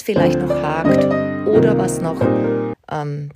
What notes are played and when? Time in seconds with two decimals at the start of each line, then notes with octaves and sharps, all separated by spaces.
0.16 D2 D3 F3 C4 C5
0.50 D5
0.84 G2 D3 G3 C4 D#5
0.98 D5
1.11 D#5
1.52 C2 C3 D#3 A#3 F4
2.21 A#2 G3 C4 D#4 C5
2.44 A#4